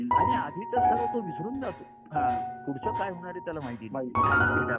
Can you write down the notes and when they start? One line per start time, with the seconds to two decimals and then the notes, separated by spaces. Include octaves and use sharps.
0.11 B5
0.18 A#5
0.76 F#5
0.85 G#5
2.16 F#5
2.83 A#5
4.15 C#6
4.23 D#6
4.32 F6
4.40 F#6
4.48 F6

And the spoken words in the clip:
आणि आधीच सर्व तो विसरून जातो हा पुढचं काय होणार आहे त्याला माहिती नाही. ह्याला क्रीडा